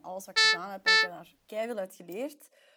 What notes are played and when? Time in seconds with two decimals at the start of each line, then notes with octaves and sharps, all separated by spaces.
0.37 A4
0.87 A4